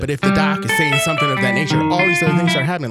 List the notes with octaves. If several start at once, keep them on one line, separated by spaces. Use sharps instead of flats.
G3
A4
E5
D5
G3
D#3
F4
F3
E4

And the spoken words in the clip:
But if the doc is saying something of that nature, all these other things start happening.